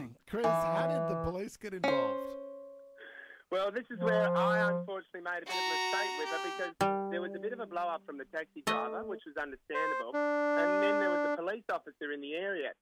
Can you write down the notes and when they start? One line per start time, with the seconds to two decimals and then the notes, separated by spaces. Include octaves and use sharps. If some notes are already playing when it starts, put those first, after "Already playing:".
0.44 E3
1.84 C#4 C5
3.96 F3
5.46 F#4 A#5
6.24 G4
6.81 G3
8.67 A3 D#5
9.74 C5
10.13 D4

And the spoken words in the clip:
Chris, how did the police get involved? Well, this is where I unfortunately made a bit of a mistake with her because there was a bit of a blow up from the taxi driver, which was understandable. And then there was a police officer in the area.